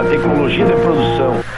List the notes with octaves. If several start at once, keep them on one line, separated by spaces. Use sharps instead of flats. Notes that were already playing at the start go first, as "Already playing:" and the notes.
Already playing: A#1 A#4
A#1
A#1 A#3
A#2